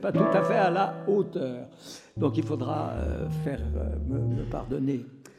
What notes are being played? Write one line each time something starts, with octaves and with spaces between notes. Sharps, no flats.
E3 C#4 E4 C#5 D5
A2
D2
D#3
D2
A#2
E1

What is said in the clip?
pas tout à fait à la hauteur. Donc il faudra euh, faire, euh, me, pardonner.